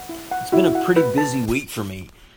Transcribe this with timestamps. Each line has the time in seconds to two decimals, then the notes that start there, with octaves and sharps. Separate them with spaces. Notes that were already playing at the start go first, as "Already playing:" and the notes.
Already playing: F#5
0.09 E4
0.31 F#5
0.52 E4 F#4
0.75 F#5
0.96 B4
1.18 A5